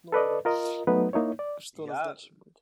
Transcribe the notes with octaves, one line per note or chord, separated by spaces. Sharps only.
A4 B4 D5 D#5
F4 A#4 D#5
F#3 A3 B3 D#4 B4
A#3 D#4 E4 C#5
D5